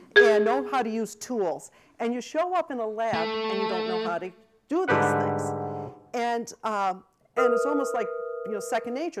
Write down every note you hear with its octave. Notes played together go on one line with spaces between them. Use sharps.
G#4 G#6
A3
G#2 D3 G3 G4 B4 F#5
A#4 B4 E5 D#6 F6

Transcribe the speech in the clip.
and know how to use tools. And you show up in a lab and you don't know how to do these things. And um, and it's almost like you know second nature.